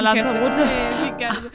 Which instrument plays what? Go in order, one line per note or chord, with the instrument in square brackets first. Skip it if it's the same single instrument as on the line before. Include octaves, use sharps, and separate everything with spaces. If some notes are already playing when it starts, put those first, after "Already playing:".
[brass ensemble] F#2 B2 D#3 [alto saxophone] D4 [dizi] E5 [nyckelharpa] F5 G5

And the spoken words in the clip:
Lanzarote. Nee. Geil.